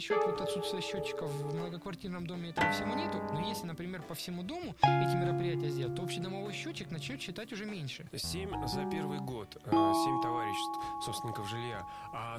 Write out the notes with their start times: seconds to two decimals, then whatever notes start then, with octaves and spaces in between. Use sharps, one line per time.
0.10 G#4 A4 D5
2.57 E2 G2 G#3 A5 B6
4.84 C#3 F4 F5 G#5
8.24 E2
8.52 G#1 D#4 F#5 G#5 A#5
8.72 G3 F#4
9.72 E4 G#5 C#6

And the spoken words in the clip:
счет вот отсутствия счетчиков в многоквартирном доме этого всего нету. Но если, например, по всему дому эти мероприятия сделать, то общедомовой счетчик начнет считать уже меньше. Семь за первый год. Э, семь товариществ собственников жилья. А